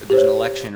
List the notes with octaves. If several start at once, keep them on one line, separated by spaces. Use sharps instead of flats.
G4 C5 C#5